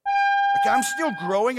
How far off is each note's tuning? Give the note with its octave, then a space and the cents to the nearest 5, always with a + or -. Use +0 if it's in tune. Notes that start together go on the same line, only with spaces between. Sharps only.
G5 +35
G5 +45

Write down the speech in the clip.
Like I'm still growing.